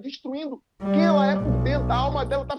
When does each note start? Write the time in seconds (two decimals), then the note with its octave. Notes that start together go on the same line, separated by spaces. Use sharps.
0.83 G3
1.41 B1